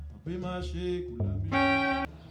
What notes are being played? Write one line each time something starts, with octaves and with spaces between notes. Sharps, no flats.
G2
C#4 G5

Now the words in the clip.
Pe mache koule